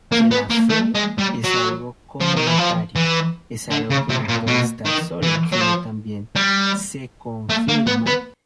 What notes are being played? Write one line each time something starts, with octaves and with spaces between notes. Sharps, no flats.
A#3
B3
A#3
A3
G#3
G3
F#3
F3
D#3
E3
F3
E3
D3
C#3
C3
A#2
B2
D#3
E3
F#3
F3
G3
A3
A#3
B3
B3